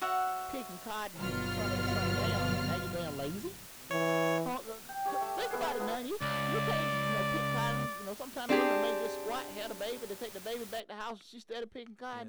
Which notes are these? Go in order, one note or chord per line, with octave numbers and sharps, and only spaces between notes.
F#4 C#5 E5 F#5
G1 B2 F#3 F4 F6
E3 C#5
G5
G4 C#5
A3 E6
F#5 E6
A3 B3 G#4
F3 A3 B3 D#4
C#2 D5
C4 D4 G4 G#4